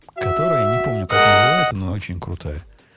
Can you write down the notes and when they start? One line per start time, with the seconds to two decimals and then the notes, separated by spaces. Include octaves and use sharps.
0.18 F#4 E5
1.11 G#3 G#4 A#4 D#5 F#5